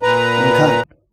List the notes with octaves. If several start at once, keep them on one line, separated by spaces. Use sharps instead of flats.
A#2 B4 A#5